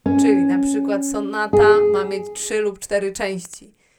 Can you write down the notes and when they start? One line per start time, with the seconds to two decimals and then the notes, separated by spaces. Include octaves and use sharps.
0.06 C#4
1.53 G#4